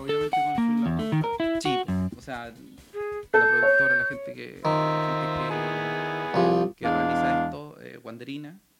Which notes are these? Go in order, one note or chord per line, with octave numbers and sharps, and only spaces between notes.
A4
F#5
A#3
E2
A3
D#3
A#4
E4
F#4
F#2
G#4
A4 G6
C#5
D#3 F4 C5 E5
B3 E4 G#4
C2 F3
E2 G#3 D4 F5